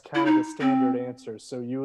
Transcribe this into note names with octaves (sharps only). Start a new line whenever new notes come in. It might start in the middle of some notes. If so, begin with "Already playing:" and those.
E4
D#4
C4